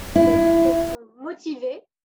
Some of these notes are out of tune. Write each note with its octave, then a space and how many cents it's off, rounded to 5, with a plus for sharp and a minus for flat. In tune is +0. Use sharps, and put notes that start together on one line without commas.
E4 +20